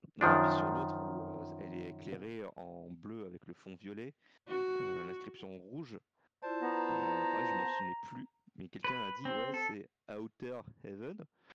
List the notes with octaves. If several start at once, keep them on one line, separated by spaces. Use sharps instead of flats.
F#2 D#3 F3 D4
F#4
E4 F4 C5 D5 A5
B3 A#5
B4
C4
A4